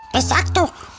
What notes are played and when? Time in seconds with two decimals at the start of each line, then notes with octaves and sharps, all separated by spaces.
0.14 F2